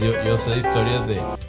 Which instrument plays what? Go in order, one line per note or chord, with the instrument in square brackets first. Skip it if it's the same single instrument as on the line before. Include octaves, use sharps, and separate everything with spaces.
[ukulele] C5
[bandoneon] E3 G#3 C4 [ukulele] B4 C#5
[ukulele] C5
B4
F4
[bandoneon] A3 C#4 F#4 B4 [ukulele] G4
[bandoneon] A2 F3 G#3 B3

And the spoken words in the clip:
Yo, yo sé historias de,